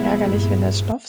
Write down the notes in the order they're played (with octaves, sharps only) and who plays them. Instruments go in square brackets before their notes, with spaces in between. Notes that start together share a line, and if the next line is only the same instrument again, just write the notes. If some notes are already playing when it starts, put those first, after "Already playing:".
Already playing: [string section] A#2 F3 G#3 B3 E4
[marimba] G2